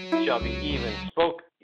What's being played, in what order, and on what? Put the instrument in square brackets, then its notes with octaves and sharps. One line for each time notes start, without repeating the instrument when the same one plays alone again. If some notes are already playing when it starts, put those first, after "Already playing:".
Already playing: [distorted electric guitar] F#3
[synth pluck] E4
C#2
C#2
[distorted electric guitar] G3
F#3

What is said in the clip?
shall be even spoke